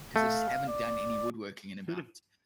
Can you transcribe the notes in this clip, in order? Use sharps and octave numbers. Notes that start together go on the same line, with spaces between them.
A3 F5
D5